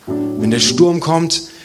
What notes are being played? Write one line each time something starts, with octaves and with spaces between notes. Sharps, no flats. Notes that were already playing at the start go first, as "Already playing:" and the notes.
A2 F#3 A3 D4
A2 F#3 A3 D4
B2 G3